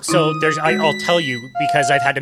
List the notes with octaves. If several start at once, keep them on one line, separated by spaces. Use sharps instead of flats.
D#3 D#4 E4 D#6
G#3 F#4 B6
F5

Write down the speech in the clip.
so there's, I, will tell you because I've had to